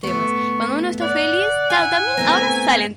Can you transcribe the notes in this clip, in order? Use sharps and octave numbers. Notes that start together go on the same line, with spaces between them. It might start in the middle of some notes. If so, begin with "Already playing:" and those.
A3 B3 C#6
D5 F#5
E4 G#5
A3 B3 C4 A#5